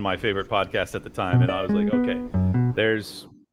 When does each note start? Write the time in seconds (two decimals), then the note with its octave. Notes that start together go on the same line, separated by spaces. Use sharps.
1.33 B2
1.49 D5
1.69 G#3
1.93 B3
2.34 F#2
2.54 B2